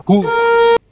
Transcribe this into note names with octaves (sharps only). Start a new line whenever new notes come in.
A#4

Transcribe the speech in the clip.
Hulk.